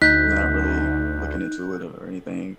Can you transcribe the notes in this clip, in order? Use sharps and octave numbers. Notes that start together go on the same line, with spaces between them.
D2 D#4 F#6 G6 B6